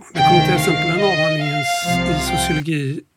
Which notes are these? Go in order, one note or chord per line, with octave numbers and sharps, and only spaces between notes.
D2 C3 D#3 G5
F5
D#5
F5
C2 C3 F3
G5